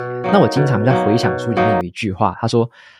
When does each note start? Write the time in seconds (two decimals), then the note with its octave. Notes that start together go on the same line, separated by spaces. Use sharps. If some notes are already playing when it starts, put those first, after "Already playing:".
Already playing: B2
0.24 F#3 A#3 D#4
0.56 B2
0.90 F#3 A#3 D#4
1.23 B2
1.57 F#3 A#3 D#4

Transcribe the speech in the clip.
那我经常在回想书里面有一句话，他说